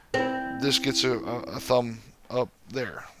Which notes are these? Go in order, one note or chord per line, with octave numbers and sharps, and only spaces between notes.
C4 E4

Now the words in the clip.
this gets a, a, a thumb up there,